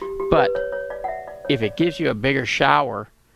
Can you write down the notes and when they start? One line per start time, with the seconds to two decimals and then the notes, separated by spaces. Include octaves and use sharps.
0.02 G4
0.20 G4
0.37 B4
0.55 C#5
0.72 C#5
0.90 D5
1.04 F#5
1.08 E5
1.27 D5
1.45 C#5
1.63 D5
1.81 C#5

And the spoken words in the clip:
But if it gives you a bigger shower